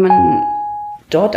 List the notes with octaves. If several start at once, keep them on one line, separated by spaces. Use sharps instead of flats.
G#5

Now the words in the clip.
man dort